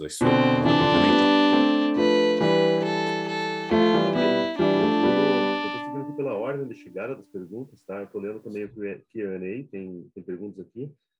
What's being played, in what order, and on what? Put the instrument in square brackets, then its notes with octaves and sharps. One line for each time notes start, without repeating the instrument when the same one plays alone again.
[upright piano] B2 D3 [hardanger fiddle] C4
[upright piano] C3 E3 [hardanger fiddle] D4
[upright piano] D3 F3
A3 C4
G3 B3
A3 C4
[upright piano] F3 A3 [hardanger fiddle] B4
[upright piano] E3 G3 [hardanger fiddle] B4
[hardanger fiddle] A4
A4
[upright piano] F3 A3 [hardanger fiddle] F4
[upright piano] E3 G3
[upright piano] G3 B3 [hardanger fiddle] E4
[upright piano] E3 G3 [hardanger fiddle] D4
[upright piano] F3 A3
G3 B3